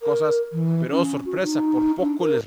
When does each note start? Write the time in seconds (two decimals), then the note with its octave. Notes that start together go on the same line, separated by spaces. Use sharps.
0.01 A#4
0.53 E3
0.92 C#4
1.26 F#4
1.42 D#4
2.01 D4
2.20 A#4